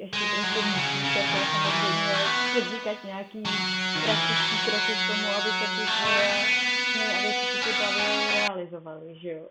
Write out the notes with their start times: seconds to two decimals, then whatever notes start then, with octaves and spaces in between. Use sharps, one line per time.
0.13 G#3
0.43 F#3
0.52 G#3
0.62 F#3
0.74 C#3
1.04 C#3
1.24 E3
1.34 D#3
1.64 E3
2.13 A3
2.25 B3
3.45 F#3
3.95 D#3
4.06 E3
4.36 F#3
5.87 A3
6.05 A3
6.17 B3
7.62 C#4
7.68 B3
7.98 C#4
8.29 B3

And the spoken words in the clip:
Ještě prostě musíš jako samozřejmě podnikat nějaký praktický kroky k tomu, aby se ty tvoje sny a věci, co tě baví, realizovaly, že jo?